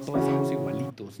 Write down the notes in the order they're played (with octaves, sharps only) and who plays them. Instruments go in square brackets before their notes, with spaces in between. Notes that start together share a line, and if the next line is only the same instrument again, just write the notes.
[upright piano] C#3 E3 C#4 F#4